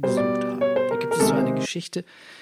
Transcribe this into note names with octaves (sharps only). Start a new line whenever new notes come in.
B2 G3 C5
D5
C#5
C5
A#4
A#4
C3 D#3 G#3 A4
A#4
C5